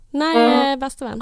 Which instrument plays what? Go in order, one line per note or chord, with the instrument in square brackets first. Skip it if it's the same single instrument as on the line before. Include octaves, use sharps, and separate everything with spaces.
[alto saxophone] A#3
B3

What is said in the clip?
Nei, eh, bestevenn.